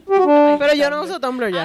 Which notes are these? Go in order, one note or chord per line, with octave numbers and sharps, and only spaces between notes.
G4
F#4
D4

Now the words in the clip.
Ay, Pero yo no uso Tumblr ya.